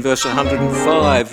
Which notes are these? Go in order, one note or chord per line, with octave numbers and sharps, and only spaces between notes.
A#5 D6 E6 G6 A#6
C4
E2 C#5 E5
C#3 A#3
C4 D4 G4 G#4 A#4 C5
F2 G3 B5